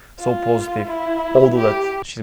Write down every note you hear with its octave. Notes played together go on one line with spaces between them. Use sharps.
F4
E4
G4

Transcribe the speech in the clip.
so positive although that she's